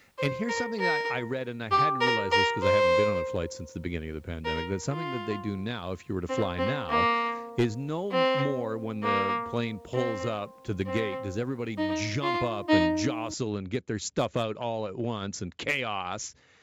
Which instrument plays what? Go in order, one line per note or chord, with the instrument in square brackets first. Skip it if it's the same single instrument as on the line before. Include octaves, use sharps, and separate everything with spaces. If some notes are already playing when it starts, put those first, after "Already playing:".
[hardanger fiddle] C5
A#4
A#4
G4
A#4
A#4
C5
A#4
F4
C4
C4
A#3
C4
A#3
C4
C4
D#4
F4
D#4